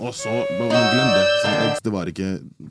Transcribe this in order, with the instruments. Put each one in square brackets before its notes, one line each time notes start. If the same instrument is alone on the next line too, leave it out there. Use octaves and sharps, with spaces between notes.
[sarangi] C#5
[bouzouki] D#4 F#4 [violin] E6 G6
[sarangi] D5
[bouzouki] D3 D#3 A#3 [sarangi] D4